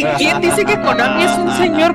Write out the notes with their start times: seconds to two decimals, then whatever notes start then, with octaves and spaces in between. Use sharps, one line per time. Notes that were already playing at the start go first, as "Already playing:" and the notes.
0.03 B2 F5
0.23 G#3
0.43 C#4 E5
0.64 B2
0.74 E5
0.83 B2 D#5
1.04 G#3
1.14 E5
1.23 C#4 F5
1.44 B2
1.63 B2 E5